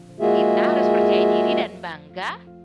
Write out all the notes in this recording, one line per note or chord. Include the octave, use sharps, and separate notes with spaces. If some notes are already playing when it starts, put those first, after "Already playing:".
G#3 A#3 F4 F#4 G#4 E5